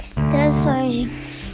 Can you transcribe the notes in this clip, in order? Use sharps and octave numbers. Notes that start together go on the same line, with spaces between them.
D2